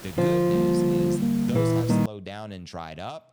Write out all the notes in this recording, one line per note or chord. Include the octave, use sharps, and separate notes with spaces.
D3 F3
G3 A#3
D3
G3 A#3
A#2 E3
D#3 G3 A#3